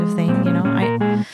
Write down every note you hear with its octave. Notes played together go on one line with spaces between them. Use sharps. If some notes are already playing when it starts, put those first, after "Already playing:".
Already playing: F3 G#3
A#2 C4
C#4
A#2 C#4
A#4
G#3 G#4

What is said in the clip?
of thing, you know. I